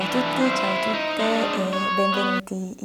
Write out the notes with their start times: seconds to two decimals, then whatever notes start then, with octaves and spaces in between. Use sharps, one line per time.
0.01 E3 D4
0.41 E4 C5
0.94 D#4
1.19 G#3 D4
1.73 C#5
2.13 B3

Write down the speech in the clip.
a tutti, ciao a tutte e benvenuti